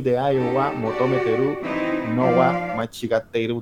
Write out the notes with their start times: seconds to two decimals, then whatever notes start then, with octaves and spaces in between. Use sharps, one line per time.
0.33 C#4 D#4 G4 A4
0.84 F#4 G4 D5
1.62 E3 C4 D#4 E4
2.20 F3 D5 F5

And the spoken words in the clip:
de Iowa, Motome Teru, Nowa, Machigateru